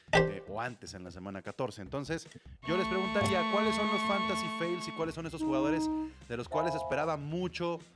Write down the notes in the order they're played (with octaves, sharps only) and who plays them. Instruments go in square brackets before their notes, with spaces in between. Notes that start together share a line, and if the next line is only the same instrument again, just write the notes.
[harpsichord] D4 G4 C5
[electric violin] A3 C#6
[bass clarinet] D#4
[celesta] C5 E5 F5 G#5 B5